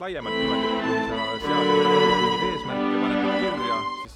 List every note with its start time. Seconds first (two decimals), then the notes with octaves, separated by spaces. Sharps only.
0.22 E3 A3 C4 B5
0.83 A5
1.14 B5
1.44 D3 F#3 A#3 B5
2.66 G3 B3 D4
3.26 B5
3.57 C6